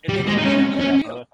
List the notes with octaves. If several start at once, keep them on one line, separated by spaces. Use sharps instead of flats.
G3
G#3
D#4
C#4
C#4